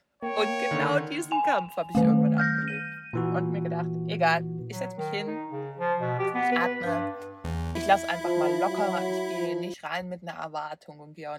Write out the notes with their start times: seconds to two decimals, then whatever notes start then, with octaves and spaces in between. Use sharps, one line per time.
0.23 A#3 C#5 G5
0.71 D3 D#3
1.31 G#5 F7
1.95 D#3 A3
2.38 F6 G6 A#6
2.68 D#7
3.13 A#2 E3 F#4
4.71 F#3
4.98 D#3
5.27 D#4
5.52 C#3
5.79 F3
6.01 B2
6.19 G4
6.35 B3
6.52 B4
6.83 G2
7.44 E2
7.75 E4
8.23 F3
8.67 F#3
9.33 F3